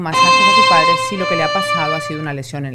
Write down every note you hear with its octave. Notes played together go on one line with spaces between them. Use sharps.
C5
D5